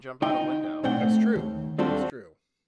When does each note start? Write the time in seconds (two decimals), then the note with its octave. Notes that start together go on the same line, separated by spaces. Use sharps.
0.22 D#4 D#5 G5
0.83 B1 A2 C4 D4 F#5 G5
1.01 A3
1.36 D#2
1.78 G3 C4 D4 F4 F#4 A4